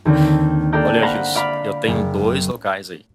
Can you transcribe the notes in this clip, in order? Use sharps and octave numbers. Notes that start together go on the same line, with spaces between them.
D#2 D3 C4
A#3 G4 A4 D5 A#5 G6
C5 F5 F#5 A#5 B5 A#6
D5 F5 B5
F#1